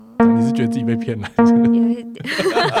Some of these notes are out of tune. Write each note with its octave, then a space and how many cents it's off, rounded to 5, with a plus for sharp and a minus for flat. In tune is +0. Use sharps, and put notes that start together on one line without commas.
A#3 -15
A#3 +0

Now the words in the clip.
这样你是觉得自己被骗了是不是？有一点。